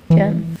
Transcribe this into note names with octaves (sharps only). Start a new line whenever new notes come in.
E3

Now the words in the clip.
כן.